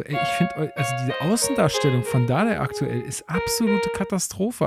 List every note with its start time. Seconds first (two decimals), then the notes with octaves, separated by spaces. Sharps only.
0.13 C#5 F5
0.78 C#5 F5
1.09 C5 D#5
1.41 A#4 C#5
1.73 G#4 C5
2.05 A#4
2.38 G#4
2.70 G#4
3.33 A#4
3.66 A#4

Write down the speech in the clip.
ey, ich finde, also diese Außendarstellung von Dada aktuell ist absolute Katastrophe.